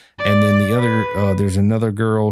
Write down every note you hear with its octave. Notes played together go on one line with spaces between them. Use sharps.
D5
B4